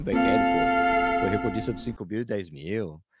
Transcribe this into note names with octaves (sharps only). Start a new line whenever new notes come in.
A#3 C4 F4 A4 F5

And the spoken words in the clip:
Bekele, pô, foi recordista dos 5 mil e 10 mil,